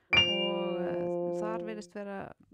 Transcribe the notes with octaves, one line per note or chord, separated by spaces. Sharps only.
F3 D7 F7